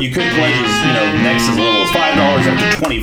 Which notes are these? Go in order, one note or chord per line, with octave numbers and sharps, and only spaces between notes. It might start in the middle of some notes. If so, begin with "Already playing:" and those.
A#3
B2
G#4
D#3
A#2
F4
C#4
G2
F2
G#3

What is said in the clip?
you could pledge as you know next as little as five dollars up to twenty